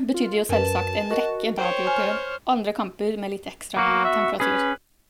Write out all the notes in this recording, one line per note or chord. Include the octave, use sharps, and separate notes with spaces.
F4
F#2 A#4 B4 A5
F#4 A#4 D#5
C5 C#5 G5
G#5 F6
A#3 B3 F#4
E5
C#4 G#4 B4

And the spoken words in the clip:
betydde jo selvsagt en rekke Derby-oppgjør og andre kamper med litt ekstra temperatur.